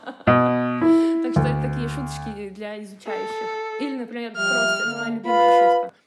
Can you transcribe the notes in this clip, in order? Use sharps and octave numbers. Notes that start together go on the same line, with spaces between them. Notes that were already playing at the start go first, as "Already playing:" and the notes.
B2
E4
D2
A4
F3 G3 E5 F6
D3 A3 A#3
F4 B4 B5